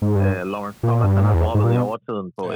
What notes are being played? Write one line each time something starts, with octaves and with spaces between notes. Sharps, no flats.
G#2
G2
A#2
G2
G#2
E2
G#2
A#2
B2